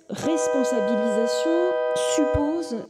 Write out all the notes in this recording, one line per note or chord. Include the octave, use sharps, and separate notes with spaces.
B4 D#5 G5